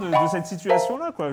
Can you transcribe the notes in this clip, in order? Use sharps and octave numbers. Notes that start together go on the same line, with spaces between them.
D#5 F#5 G5 B5 C#6
A#4 C5 E5 F5 A5 A#5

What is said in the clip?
Ai, de, de cette situation-là, quoi.